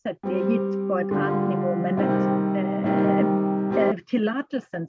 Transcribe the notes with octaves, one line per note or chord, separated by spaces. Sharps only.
G3 C4 G4
D3 G3 D4 F4
C3 D#3 G3 C4
C3 D#3 G3
D#3 G3 C4 G4